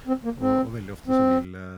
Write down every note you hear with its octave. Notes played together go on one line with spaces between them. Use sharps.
C4
A#3
C4
C4